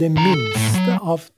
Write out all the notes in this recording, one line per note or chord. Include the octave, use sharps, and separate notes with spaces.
D3 A#5
A4
A2
F#3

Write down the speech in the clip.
det minste av